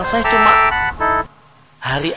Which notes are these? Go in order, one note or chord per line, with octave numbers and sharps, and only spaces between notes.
C5
A4 E5 G5 A#5 D6 E6
F#5 A5 B5 F#6
D#4 E4 A4